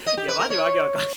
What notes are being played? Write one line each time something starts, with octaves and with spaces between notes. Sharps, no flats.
D#5
G4
B4
A#4
C#5